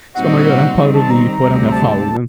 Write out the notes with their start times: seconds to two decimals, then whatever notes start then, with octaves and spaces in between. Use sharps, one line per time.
0.15 A#2 G3 C4 D#4 F#4 F#5
0.29 D#5
0.41 F#5
0.78 D#3 G3 C4
0.94 A5
1.10 A#5
1.41 D2 C3 G3 C4
1.67 A#5
1.72 A5